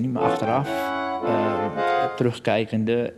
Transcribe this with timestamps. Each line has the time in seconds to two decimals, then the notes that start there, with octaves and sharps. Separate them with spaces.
0.18 E3 B3 C#4 F4 A4
0.43 G2 G5
0.64 C#4 E4 F#5
1.21 G#3 C4 D4 F4 A4
1.76 F4 G#4 C5 D#5 F5 F#5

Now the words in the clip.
niet, maar achteraf, ehm, terugkijkende,